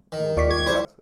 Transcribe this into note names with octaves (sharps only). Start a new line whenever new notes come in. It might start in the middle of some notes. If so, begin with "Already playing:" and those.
D#3
D#2 F4 D5 C#6 B6
G#6
G3 E4 C5